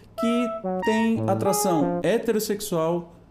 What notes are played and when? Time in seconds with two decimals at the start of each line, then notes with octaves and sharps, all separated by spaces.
0.18 E5
0.64 F#3
0.82 A#5
1.16 A2
1.45 G#4
1.81 F3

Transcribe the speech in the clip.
que tem atração heterossexual,